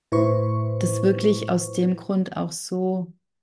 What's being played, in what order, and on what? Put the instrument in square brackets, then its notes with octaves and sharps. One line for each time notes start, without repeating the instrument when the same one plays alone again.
[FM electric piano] A2 E4 B4 C5 C#6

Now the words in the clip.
das wirklich aus dem Grund auch so